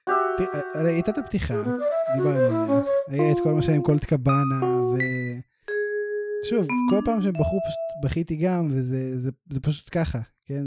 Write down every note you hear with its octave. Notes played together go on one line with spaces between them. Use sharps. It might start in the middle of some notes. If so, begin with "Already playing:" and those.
F#4 G4 E5
G#4
B3
D5
E5
E5
F#4
C5
E4
C#4
C#5
F4
D#6
F#4
B6
G#4
B3
D4
E5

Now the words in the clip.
תראה, הייתה את הפתיחה, דיברנו עליה, היה את כל מה שהיה עם קולט קבאנה, ו... שוב, כל פעם שהם בחרו פשוט בכיתי גם, וזה זה, זה פשוט ככה, כן?